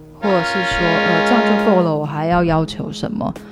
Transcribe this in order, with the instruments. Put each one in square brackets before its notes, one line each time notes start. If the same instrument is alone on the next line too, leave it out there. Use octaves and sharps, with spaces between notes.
[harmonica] C#4 F4 A#4
[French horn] G#3